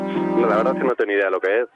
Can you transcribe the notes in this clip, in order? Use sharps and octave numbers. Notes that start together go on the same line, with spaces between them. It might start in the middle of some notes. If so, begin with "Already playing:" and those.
Already playing: F3 G3 C4 D#4
F3 C4 D#4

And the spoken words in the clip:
la verdad es que no tenía idea de lo que es.